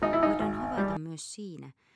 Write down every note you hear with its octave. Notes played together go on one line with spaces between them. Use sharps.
G#1 D#4
E4
D#4
G#1
G3